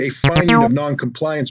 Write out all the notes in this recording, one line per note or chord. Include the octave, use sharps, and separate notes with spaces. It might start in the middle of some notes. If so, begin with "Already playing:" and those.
C#3
D#3
A#3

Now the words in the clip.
a finding of noncompliance